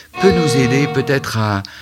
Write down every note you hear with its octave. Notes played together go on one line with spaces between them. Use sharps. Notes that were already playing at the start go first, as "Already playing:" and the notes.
D#3 A#3 F#4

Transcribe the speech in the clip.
peut nous aider peut-être à,